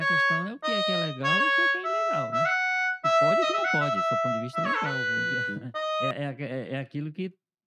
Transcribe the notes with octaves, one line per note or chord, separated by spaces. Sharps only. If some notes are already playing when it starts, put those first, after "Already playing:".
Already playing: C#5
D#5
C#5
C#5
E5
E5
F#5
E5
D#5
E5
F#5
E5
E5
E5
C#5
A4
B4
D#5